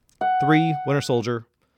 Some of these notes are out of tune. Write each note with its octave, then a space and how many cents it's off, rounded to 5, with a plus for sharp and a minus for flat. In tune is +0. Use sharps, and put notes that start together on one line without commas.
F#5 +5